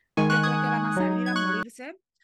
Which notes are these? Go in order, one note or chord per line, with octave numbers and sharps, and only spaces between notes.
D#3 G#3 D#4 G#5 C#6
C#6 F#6
D#6 G#6
F#3 D#4
G#6
C#6 F#6